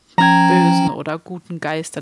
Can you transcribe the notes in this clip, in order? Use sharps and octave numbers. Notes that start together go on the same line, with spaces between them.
F3 C#4 G5 A#5 G#6